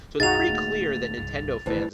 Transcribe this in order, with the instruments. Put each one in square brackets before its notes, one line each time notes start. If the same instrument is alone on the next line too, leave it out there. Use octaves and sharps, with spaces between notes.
[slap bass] B1 F#2 [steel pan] D#4 F#4 [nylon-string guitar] G#4 F5 [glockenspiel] A6 F7
[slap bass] D1 A3 A#3
C2 G2
[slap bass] G#1 [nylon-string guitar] D2 E3 A5